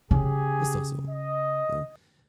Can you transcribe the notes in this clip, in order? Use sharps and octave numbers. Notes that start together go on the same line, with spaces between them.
C#3 G4 G#4 G#5
D#5